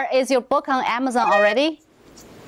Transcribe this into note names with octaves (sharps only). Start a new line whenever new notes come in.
G5
G#5
D#5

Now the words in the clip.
Is your book on Amazon already?